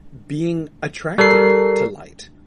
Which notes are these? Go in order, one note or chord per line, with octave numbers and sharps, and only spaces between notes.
G3 A4 A#4 C7